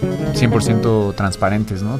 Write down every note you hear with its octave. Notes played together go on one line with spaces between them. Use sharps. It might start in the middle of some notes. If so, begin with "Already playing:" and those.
C#3 F#3
D#3 G#3
C#2
D#3 G#3
C#3 A#3
G#3
F#3 A#3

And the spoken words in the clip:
100% transparentes, ¿no?